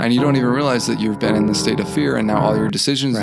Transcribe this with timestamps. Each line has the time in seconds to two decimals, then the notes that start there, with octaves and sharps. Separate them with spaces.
0.17 C#2 C#3 F3
1.24 F1 D#2 D#3 G3
2.32 F1 D#2 C#3